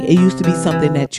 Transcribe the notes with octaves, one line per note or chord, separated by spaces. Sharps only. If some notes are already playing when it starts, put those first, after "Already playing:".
Already playing: C4
C3
E3
E3